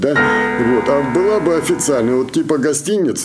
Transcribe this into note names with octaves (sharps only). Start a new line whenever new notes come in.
C#2 B3 A4 F6 A#6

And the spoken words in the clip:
Да? Вот. А была бы официальная, вот типа гостиниц,